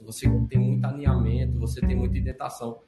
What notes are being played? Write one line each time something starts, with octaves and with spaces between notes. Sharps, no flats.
C2 A#2 A3 C#4
B2 G3
D2 B2 F#3
G1 C2 F#3